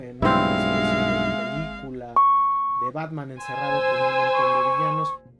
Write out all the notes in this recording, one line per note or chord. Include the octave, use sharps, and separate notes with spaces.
B1 G2 G#3 C4 E4 E5 F5
C#6
C5 G#5 E6
C#6